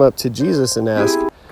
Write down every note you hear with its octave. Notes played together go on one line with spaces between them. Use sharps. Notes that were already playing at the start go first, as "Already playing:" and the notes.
C5
C4 E4 G4 G#4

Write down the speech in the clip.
up to Jesus and asked,